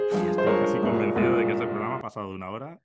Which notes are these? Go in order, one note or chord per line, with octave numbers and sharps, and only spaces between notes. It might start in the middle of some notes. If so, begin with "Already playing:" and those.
Already playing: G#4 C5
G2 F3 G#3
C5
G2 F3 G#3 A#4 C#5
C2 A#2 G#3
C2 A#2 G#3